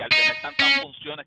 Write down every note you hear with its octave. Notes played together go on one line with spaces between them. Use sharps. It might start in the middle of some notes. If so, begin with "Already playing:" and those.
D#4
C#4